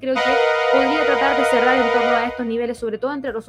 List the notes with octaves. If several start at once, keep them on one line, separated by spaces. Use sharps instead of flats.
A#4 B4 D#5 F5 F#5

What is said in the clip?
creo que podría tratar de cerrar en torno a estos niveles, sobre todo entre los